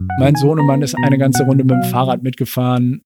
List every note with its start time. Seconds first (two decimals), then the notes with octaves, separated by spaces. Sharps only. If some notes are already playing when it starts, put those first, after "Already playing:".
Already playing: F#2
0.10 F#5
0.22 D#3
0.35 G#5
0.59 B3 A#5
0.97 B2 A#5
1.35 B2 F#5
1.72 F#3 F5